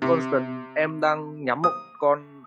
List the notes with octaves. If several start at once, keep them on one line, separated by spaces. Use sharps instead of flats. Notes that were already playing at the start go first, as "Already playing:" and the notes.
C3
D#6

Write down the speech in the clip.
constant em đang nhắm một con